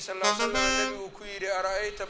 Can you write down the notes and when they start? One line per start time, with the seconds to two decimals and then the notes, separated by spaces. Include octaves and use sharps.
0.24 G#3
0.39 A#3
0.54 C4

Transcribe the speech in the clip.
sal l slam nebiguu ku yidhi ara'ayta